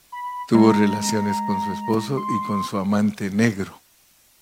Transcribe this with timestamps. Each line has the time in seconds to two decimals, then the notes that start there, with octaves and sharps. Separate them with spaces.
0.12 B5
0.54 G#3 A#5
2.17 C6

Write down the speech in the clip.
tuvo relaciones con su esposo y con su amante negro.